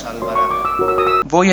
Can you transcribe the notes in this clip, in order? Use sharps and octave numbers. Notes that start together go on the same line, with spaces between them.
F#4 A#4 C#5 C6
C#6
D6
E6
F#4 A#4 C#5
E6
D#6
E6